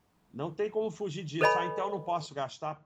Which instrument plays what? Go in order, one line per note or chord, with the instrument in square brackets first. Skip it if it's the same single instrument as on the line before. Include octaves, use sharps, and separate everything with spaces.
[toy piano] A4 B4 C#5 D#5 G#5 B5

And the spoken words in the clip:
Não tem como fugir disso. Ah, então eu não posso gastar?